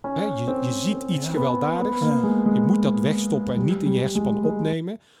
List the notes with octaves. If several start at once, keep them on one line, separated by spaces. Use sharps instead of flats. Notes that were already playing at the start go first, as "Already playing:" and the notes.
C#4
C4
C4
B3
B3
A#3
G#3
G#3
G3
G3
G#3
G#3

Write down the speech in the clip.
Hè, je, je ziet iets Ja. gewelddadigs. Ja. Je moet dat wegstoppen en niet in je hersenspan opnemen